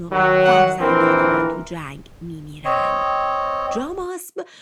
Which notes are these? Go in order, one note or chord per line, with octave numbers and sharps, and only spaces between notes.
D#3 F#3
F#5
A#1 E3 C4 A#4
C4 C#5 D#5